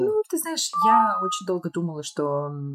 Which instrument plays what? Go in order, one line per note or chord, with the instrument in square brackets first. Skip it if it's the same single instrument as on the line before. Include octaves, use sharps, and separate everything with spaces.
[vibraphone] D6
A5
D#6